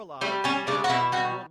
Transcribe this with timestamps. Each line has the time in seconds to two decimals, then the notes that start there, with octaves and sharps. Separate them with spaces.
0.21 G3 A3
0.44 G3 C#4
0.67 C#3 D4
0.84 F#4
0.90 B2 E4
1.12 G3 F#4